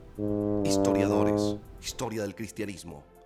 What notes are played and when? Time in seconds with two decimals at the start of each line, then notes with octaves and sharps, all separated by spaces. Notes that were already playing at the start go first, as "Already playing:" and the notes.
0.18 G#2
0.62 G2
1.06 G#2